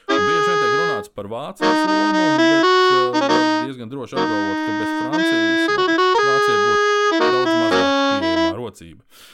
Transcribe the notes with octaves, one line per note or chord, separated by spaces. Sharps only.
C#4 E4 G#4
F#3 A#3 D#4
D#4
D#4
E4
F#4
D#4
C#4
F#3 A#3 D#4
F#3 A#3 D#4
D#4
E4
G#4
F#4
E4
F#4
A#4
G#4
E4
A#3 D#4 F#4
E4
F#3 A#3 C#4
E4
E4